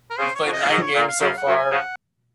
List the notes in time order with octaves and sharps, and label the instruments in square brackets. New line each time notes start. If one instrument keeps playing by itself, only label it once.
[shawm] A#4
[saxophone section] C#3 [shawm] C5
[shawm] C#5
[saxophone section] F2
[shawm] C#5
D#5
F5
[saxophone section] G#2 [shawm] D#5
[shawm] C#5
[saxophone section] A#2 [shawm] F5
[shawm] F5
[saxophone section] F#2 [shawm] F5
[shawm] F#5
[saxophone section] F#2
[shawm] G#5
[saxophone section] C#3 F3 [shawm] F#5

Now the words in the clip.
He's played nine games so far.